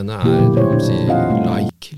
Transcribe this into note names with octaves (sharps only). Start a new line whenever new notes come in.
B2 D3 A#3 E4 G4
A#2 D3 F#3
D3 F3 A3 E4 C5 C#5
D4 E4
C4 F4 D#5 F5 F#5
G3 A3